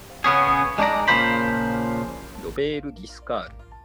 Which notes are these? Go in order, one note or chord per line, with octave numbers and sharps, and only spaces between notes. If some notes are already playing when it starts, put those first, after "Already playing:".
C#3 B3 C#4 G#4
G#3 D4 D#4 D5 A#5
A#2 C#3 F3 A#3 C5 B5